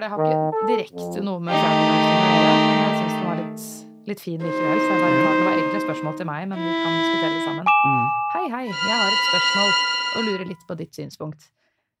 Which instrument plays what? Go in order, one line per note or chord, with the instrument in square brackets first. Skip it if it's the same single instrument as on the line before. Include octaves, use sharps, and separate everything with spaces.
[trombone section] D#3
A4
F2
[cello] D#3 A3 [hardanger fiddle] D#4 G4
[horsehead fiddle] D#4 C5
[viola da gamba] E4
[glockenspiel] G#5 D6 E7
[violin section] B5 F6